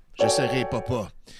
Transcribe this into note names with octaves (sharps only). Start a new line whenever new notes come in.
F#4 A4 C#5 D5 G5 G#5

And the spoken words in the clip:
Je serai papa.